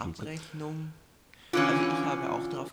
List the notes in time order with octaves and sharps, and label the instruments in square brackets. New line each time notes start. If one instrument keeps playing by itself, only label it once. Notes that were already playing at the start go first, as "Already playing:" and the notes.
[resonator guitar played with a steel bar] D3 E3 C#4 [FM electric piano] F4